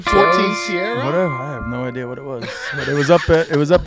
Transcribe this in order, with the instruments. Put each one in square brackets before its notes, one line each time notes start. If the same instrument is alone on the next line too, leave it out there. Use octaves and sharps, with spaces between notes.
[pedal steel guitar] F4 D5